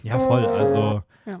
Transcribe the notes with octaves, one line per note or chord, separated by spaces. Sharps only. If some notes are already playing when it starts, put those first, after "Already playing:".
C4
A#3
C#3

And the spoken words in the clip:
ja, voll. Also, Ja.